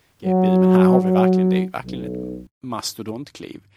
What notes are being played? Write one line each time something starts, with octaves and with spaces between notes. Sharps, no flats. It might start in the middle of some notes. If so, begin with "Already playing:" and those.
F#3
F#3
B1